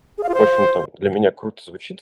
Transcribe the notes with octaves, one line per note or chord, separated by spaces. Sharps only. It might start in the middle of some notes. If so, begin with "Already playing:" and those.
G#4
F5
F4
C5